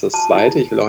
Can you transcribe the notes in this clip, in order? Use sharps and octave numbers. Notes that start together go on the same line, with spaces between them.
A5
E4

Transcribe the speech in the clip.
das zweite. Ich will auch